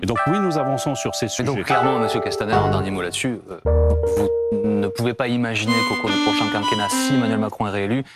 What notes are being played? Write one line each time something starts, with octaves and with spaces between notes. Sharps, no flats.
D5 E5 G5
G4 G#4 E5 F#5
A4 D5
G1 G#3 F#4
D#2 A#4 D5
A#4
B3 C6
D4
B5
C4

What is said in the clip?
Et donc oui, nous avançons sur ces Et sujets. donc clairement, Monsieur Castaner, un dernier mot là-dessus. euh, vous, ne pouvez pas imaginer qu'au cours du prochain quinquennat, si Emmanuel Macron est réélu,